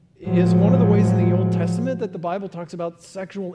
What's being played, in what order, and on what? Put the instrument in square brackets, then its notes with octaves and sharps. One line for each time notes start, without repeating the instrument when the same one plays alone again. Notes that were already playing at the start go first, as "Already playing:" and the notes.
[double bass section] A2 F3 F#3 G#3